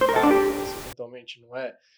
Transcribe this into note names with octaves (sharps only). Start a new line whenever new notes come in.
C5
A#4
A4
D4
G4